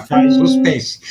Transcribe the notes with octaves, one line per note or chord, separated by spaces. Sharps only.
C4 C#4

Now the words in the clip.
Faz... Suspense.